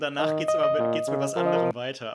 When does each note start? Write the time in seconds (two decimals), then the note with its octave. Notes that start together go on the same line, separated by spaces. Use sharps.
0.19 D#3 D#5
0.48 D#5
0.63 D#5
0.78 A#2
1.07 C#3
1.36 F3 A#4
1.46 D#5
1.56 A#4